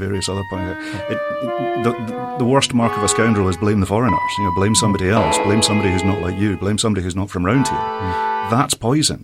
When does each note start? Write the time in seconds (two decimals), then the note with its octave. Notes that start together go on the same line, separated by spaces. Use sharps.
0.14 A#5
0.55 D#4
0.98 D5
1.47 F4
1.92 B4
2.10 B3
2.81 B3 G#4 C#6
4.09 B5
5.17 E3 A3 G#4
7.53 A3 G4 A4 B4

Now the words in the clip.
various other points. It, it, the, the worst mark of a scoundrel is blame the foreigners. You know, blame somebody mm. else. Blame somebody who's not like you. Blame somebody who's not from round here. Mm. That's poison.